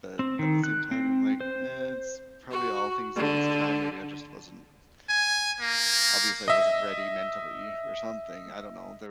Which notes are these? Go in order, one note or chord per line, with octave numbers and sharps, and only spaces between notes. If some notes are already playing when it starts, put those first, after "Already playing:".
C4
D#3
F#6
C4
C5
F#4
D3
G#5
A#3
D#5 E5